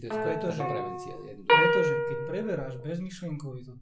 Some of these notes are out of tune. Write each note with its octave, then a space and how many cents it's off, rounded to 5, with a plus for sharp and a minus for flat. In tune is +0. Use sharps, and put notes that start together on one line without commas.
A3 -20
F#4 -35
A#4 +30